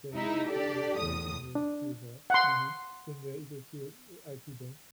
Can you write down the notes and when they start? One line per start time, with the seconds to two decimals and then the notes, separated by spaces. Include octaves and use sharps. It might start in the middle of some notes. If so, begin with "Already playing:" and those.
0.13 G#3 D#4 E4
0.48 D4 G4 A4 D5
0.98 E2 A2 D#6
1.55 D4
2.30 F#5 C6